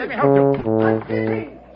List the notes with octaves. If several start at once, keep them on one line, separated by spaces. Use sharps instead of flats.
C#3
A2
A2